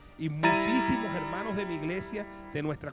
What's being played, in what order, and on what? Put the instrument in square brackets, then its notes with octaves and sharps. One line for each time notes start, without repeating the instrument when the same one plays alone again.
[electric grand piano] G3 E4 A#5 A6 D#7